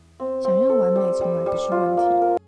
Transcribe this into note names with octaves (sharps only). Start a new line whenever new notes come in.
C4
C4
A4
G3
G3
G3
F4
A#3
A#4